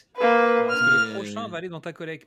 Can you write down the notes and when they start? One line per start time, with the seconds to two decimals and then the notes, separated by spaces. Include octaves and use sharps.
0.16 A#3 B4
0.69 F6